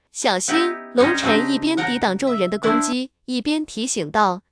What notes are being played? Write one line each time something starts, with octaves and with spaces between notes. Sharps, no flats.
B3 D#4 E4 G4 G5
G3 C#4 D#4 C5 C#5
C#3 C4 D4 D#4 G4
A#4 F#5 G5 A#5
E5
D4 E4 C5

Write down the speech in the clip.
小心！龙尘一边抵挡众人的攻击，一边提醒道。